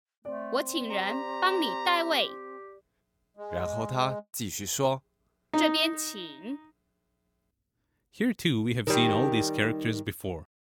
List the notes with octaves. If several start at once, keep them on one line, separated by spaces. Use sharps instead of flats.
A3 C4 D5
G4 A#5
G#3
D#4
D#3 G3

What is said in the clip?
我请人帮你带位。然后他继续说：“这边请。” Here too we have seen all these characters before,